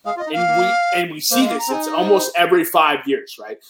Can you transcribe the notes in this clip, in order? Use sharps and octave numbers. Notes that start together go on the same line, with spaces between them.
G#3 G#4 F5
F4
D#5
D#4
A#3 F5
A#3
A#3 C5
G#3
F5
A#3
A#5
C4
D#4 G#5
D#5
C5
C5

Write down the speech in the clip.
And we and we see this. It's almost every five years, right?